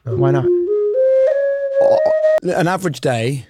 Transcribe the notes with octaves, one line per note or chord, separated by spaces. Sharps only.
F#4
F4
F4
G#4
C5
D#5
C#5
C#5
D#5
D#5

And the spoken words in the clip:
No. Why not? Uh, an average day.